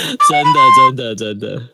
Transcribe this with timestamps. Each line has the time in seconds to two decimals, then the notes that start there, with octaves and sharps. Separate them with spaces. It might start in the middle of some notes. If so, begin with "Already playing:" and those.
0.20 D6
0.32 F#5
0.44 B5
0.56 C6